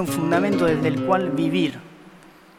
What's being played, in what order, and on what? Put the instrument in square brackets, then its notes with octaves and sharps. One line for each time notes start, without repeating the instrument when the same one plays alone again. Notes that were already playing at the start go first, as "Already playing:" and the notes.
[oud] C#3 [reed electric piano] C#4
[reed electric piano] D4
[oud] D3
[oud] D#3 [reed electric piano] C#4
[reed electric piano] C#4
[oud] D#3 [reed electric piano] C4
[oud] C#3 [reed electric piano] B3
[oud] B2 [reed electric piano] C4
[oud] C3
[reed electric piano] C#4
C#4